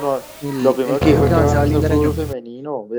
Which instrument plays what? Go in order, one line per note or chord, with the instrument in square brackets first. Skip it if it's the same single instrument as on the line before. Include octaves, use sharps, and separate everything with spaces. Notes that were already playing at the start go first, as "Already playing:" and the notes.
[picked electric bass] E1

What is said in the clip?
No. El- Lo el primero que dijo fue que avanzaba avanza Linda el era fútbol yo. femenino.